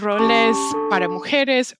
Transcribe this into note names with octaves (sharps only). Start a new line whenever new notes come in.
D6
C#4 G4 A5 C#6
D4 A4